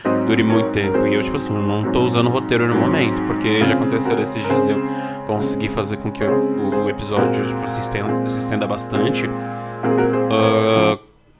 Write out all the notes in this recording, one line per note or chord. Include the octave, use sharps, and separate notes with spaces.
G#2 F#3 C4 C5 D#5
A#4 C#5
A#4
G#2 F#3 C4 G#4 C5
G#2 F#3 C4
G#2 F#3 C4
C#3 G#3 C4 F4 G#4
F#4 A#4
A#4
C#3 G#3 C4 G#4 C5
C#3 G#3 C4
C#5
C#3 G#3 C4 G#4 C5
G#4 C5
A#2 G#3 C4 F#4 A#4
A#2 G#3 C4
A#2 G#3 C4
A#2 G#3 C4 A#4
G#4
F#4 A#4
G#4 C5
C5
A#4 C#5
C#3 F3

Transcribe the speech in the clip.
dure muito tempo. E eu, tipo assim, eu não tô usando roteiro no momento, porque já aconteceu desses dias eu consegui fazer com que o, episódio tipo, se, estenda, se estenda bastante. Uh,